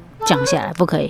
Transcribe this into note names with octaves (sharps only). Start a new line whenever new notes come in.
A4
B4
C#5